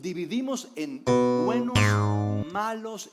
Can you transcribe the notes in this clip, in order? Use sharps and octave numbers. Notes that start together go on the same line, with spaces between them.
B2
G#2 D4 C6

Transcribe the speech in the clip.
dividimos en buenos, malos